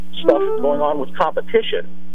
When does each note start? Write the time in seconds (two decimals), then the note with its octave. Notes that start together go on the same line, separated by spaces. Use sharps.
0.24 E4
0.35 G4
0.46 A4
0.58 B3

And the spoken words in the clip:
stuff going on with competition,